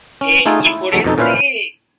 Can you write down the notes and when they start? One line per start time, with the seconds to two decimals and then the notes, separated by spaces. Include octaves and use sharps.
0.21 C#4
0.46 A3 D#4 F4 G#4 A4
0.67 E4
0.92 D#2 F#3 A4
1.04 F2 B2 D#4 A4
1.18 A#2 C#4 E4 B4 C5 F5